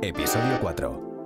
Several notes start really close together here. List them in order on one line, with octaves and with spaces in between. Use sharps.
D4 D#4 F#4 G4